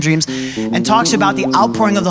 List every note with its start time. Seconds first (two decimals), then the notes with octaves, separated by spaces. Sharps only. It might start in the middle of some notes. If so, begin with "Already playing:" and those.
0.27 C3
0.57 A2
0.71 A#2
0.86 C3
1.01 E3
1.09 C3
1.16 D3
1.29 C3
1.44 C3
1.59 A#2
1.74 A2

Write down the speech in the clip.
dreams, and talks about the outpouring of the